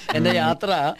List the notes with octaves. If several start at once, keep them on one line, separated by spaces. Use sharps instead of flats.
A#2